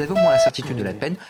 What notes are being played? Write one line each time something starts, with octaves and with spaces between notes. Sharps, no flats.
E5